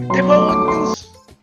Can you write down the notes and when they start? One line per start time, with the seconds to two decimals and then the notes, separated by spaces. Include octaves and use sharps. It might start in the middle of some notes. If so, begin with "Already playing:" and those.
Already playing: B2
0.10 F#3 C6
0.30 D6
0.36 A3
0.49 D6
0.61 A3
0.68 C6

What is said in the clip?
Demônios!